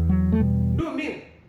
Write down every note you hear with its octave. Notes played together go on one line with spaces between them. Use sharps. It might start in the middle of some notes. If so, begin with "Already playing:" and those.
Already playing: E2
F#3
A3
B2 G3